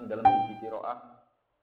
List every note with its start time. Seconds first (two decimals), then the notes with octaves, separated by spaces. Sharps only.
0.25 G5